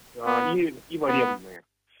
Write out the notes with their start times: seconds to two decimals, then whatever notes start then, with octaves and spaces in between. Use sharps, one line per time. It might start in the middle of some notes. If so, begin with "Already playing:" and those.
0.26 B3
1.08 B3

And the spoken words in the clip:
а, и, и в арендные.